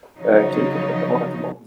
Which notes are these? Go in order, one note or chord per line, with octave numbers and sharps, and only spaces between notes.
C#3 F3 F#3 D#4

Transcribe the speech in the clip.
Euh, que, que, je recommande à tout le monde.